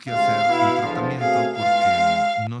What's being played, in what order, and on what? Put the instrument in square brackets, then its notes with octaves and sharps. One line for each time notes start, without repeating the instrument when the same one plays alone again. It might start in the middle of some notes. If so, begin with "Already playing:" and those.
[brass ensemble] D2 C3 G#3 C4 F4 [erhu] F5
[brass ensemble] B2 B3 E4
E2 D3 F3
[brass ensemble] B2 A3 C4 G#4 [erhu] F5
[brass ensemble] A2 G#3 B3 F4 [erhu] F5
[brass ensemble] G#2 G#3 C4